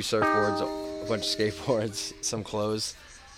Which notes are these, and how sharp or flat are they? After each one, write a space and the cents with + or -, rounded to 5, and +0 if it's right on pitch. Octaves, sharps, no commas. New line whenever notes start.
D#4 +0 G4 +25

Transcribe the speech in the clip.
surfboards, a bunch of skateboards, some clothes.